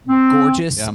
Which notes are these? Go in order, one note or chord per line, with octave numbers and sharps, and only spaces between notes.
C4